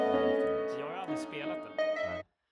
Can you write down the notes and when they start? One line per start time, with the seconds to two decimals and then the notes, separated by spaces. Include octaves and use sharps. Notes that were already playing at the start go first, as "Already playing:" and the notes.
Already playing: A3 B3 C#4 D#5
0.13 C#4
1.08 D#4
1.44 D#4
1.78 D#5
1.96 E5